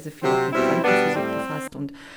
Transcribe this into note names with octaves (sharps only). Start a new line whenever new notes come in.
C3 F#3 C4
B2 G3 C4 E4
B2 G3 B3 D4
A2 G3 C4